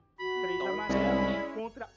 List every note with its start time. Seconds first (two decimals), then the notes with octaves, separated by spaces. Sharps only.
0.20 F#4 B5
0.89 C2 G#3 C#4 E4 D5